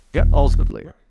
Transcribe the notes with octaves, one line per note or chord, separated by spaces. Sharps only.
D#1